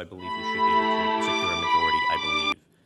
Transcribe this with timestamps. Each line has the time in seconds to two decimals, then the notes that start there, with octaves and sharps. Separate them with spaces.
0.24 A3 E4 G4 B5
1.21 D6
1.69 B5
2.18 D4 G4 D6